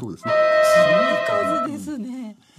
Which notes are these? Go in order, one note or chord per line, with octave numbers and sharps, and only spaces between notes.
C5 D#5 E5